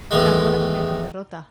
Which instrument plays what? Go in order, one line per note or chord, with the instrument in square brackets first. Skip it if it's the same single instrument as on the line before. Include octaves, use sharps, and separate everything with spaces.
[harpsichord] E2 A2 D#3 G#3